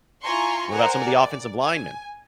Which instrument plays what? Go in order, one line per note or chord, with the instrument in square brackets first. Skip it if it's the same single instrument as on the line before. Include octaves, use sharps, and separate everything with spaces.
[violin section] E4 F4 G#5 A#5 C6 C#6
A#4 C5 F#5 G#5 A#5
D5
G#5